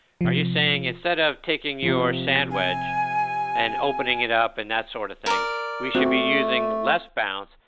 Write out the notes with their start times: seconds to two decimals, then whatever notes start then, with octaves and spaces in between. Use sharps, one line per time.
0.21 C3 F3
1.83 C3 F3
2.51 G#5
5.26 A#4 D5
5.95 A3 C4 F#4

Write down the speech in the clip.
are you saying instead of taking your sand wedge and opening it up and that sort of thing, we should be using less bounce?